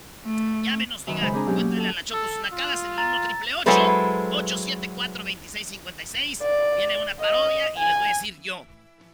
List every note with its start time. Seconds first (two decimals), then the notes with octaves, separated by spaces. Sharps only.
0.25 A3
1.07 F#2 D#3 B4
1.21 C#3 G#3 A#4 C5 B5
1.33 C4 D4 G#4 A#4 G#5 A#5
1.46 G#2 B2 F#3 C#4 G4
1.59 A#3
1.77 A4 A5
2.13 A4 E6
2.53 F4
2.98 A#5 A6
3.66 F#3 G#3 E4 A4 B4 C5
6.42 D5
7.21 D#5
7.78 G#5